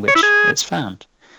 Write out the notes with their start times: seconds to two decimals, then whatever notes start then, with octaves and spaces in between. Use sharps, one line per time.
0.08 C#5
0.15 E4
0.23 G#4